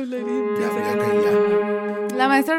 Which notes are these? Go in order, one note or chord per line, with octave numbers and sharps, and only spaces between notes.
G#3 G#4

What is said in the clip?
hablar y empieza ya, con ok, sus ya. mamadas. La maestra